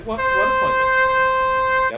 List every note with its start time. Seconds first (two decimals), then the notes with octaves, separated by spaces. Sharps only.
0.19 C5
1.08 C5